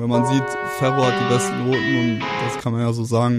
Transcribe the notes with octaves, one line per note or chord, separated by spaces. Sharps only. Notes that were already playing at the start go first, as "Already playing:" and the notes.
F#4 G#4 D5 A#5
G3
E4 A#6
D3 C4 G#4 B5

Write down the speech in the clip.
Wenn man sieht, Ferro hat die besten Noten und das kann man ja so sagen,